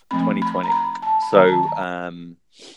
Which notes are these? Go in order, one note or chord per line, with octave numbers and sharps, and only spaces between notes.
F3 A3 C4 B5
B5
A#5
B5
A5
B5
D#3 F#3 A#3 A#5
A5
A#5